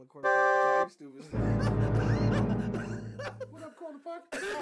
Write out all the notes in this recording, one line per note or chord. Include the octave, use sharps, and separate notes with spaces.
G4 C5 D5
A1 A#2 D3 G3 G#3